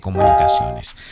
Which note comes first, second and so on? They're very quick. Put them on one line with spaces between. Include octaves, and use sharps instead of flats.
G4 D#5 G#5 F5